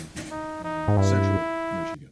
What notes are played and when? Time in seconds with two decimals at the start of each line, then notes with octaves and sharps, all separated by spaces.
0.31 D#4
0.64 D#4
0.88 G#2
0.97 G2 E4